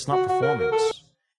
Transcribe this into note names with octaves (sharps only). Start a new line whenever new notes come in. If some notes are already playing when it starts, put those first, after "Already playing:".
F#4
F#4
A#4
A#4
A4